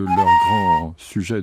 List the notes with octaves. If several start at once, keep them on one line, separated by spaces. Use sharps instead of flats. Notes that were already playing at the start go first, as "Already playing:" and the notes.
G#5
A5
A#5